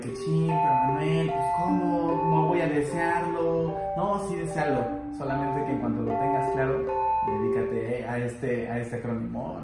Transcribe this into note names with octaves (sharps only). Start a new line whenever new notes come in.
G4
F5 A5
G4
F5 A5
D4
G4 C5 A5
D4
G4 C5 A5
G4
D5 G5
G4
D5 G5
D4
G4 F5 A5
D4
G4 F5 A5
G4
C5 A5
G4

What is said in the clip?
que, ching, pero Manuel, pues cómo, no voy a desearlo, no, sí desearlo, solamente que en cuanto lo tengas claro, dedícate a este, a este acrónimo,